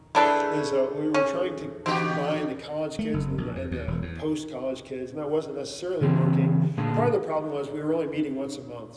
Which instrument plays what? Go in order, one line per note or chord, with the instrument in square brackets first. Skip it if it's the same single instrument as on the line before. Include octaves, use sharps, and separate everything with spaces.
[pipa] E3 D4 B4 [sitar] A3 G#4
[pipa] C#4
[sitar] D3 F#4 G4 [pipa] C4
[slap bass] A3
F#1
A#1
F2
D#2
E1
E2
[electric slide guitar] C#3 E3 C4
A#2 D3 A#3 G#4 A5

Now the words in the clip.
is uh, we were trying to combine the college kids and the, and the post college kids, and that wasn't necessarily working. Part of the problem was we were only meeting once a month.